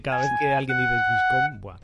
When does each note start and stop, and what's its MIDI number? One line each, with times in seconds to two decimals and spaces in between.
0.12 0.58 80
0.69 1.46 78